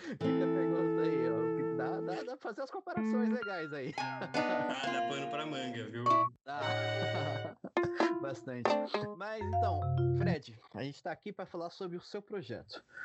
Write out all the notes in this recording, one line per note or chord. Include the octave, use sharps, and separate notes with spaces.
E3 C4 A4
A3
F6
C3 G#5
B3 D4 D#4
A#3 F4
E4 D5 C#6
A2 D3 G4 D#5 F#5
F4
E4 F4
A3 C4 D4
G#3
F#2
F5
C3
F4
F3